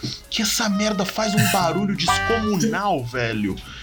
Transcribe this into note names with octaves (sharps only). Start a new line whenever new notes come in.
D#5
F5
C#3
E1 F#2 G4 D5 F#5 B5 D6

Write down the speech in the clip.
Que essa merda faz um barulho descomunal, velho.